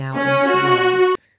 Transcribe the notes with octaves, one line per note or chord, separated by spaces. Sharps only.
C#4
F#4